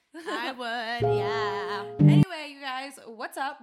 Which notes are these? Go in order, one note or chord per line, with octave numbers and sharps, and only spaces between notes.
A#2 G#4 F5
D3 D#3 G3 D4